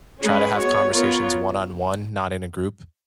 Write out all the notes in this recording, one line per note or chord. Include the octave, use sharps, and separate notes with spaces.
G#3 C#4 G#4 B4
B3 F#4 C#5
B3 F4 A#4 C#5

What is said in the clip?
Try to have conversations one on one not in a group.